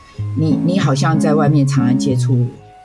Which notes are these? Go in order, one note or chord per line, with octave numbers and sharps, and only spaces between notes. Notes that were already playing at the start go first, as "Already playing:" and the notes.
G#2
E3 A3 C#4
C#3
G#3 C#4
C#3
G#3 C#4
B2